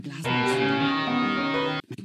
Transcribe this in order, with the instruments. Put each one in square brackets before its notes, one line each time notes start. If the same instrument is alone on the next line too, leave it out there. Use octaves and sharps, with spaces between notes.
[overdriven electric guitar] B2 [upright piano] A#4
[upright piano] G4
[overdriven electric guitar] C#3
[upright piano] C#4
[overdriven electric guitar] D#3 [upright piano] C#4
[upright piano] B3
C#4
B4